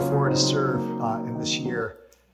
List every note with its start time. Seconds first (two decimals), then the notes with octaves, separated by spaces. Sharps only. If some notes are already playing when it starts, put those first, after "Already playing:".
Already playing: C#3 F#3 A#3 C#4 F4
0.12 C#3
0.27 C4 D#4
0.43 F#3
0.74 A#3
1.04 A#3
1.35 D#3
1.65 F#3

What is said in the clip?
forward to serve uh, in this year.